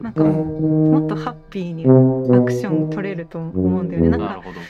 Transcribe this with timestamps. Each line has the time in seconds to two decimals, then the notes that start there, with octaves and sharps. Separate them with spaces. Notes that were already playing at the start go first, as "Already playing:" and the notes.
0.17 D#3
0.59 D#3
1.85 C3
2.27 B2
2.70 D#3
3.54 F#2
3.97 E2